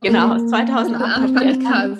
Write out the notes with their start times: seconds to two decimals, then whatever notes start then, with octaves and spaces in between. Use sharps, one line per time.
0.08 A#3
1.16 C4